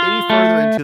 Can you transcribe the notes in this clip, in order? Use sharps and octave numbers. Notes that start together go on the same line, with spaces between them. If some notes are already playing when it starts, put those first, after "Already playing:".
Already playing: F4
A3